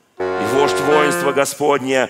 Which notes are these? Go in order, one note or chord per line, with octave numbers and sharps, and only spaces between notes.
F#2 F4 F#4
F3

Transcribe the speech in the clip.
И вождь воинства Господне